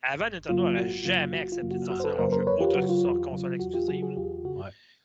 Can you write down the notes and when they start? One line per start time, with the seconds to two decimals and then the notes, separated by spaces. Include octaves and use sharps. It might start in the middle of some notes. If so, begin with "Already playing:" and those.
0.20 G1
0.48 F#2 C#3 F#3 A#3 F4
0.77 G1 F#4
1.05 F#2 C#3 F#3 A#3 F4
1.33 G1 F#4
1.52 F4
1.62 F#2 C#3 F#3 A#3
1.71 F#4
1.90 G1 F#4
2.00 C5
2.04 A4 B4
2.18 F#2 C#3 F#3 A#3 A#4 C5
2.32 A#4 C5
2.46 E2 B4 C#5
2.60 F4 G4
2.75 C#3 F#3 F#4
2.89 F4
3.04 E2
3.32 C#3 F#3
3.60 E2 F#4
3.74 F4 G4
3.88 C#3 F#3 F#4 G#4
4.02 F#4 G#4
4.16 E2 F4 G4
4.45 C#3 F#4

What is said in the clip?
Avant, Nintendo n'aurait jamais accepté de ah, sortir leur jeu autre que sur console exclusive. Ouais.